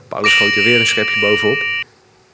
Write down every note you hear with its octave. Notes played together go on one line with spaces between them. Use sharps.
D6 A#6 D7 F7 F#7